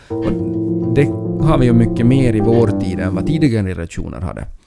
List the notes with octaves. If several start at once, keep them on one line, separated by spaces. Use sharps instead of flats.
A2 A#4
F3
A2
A2
F3
A2
A2
A2
F3
A2
F3
F3
A2
A2
A2
A2
G2 G4
G2
G2
G2
G2
F3
F3